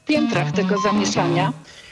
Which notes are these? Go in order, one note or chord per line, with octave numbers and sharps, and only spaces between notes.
A#3
D3
F#3
E2 C6
G#3 D4
D#3 C#4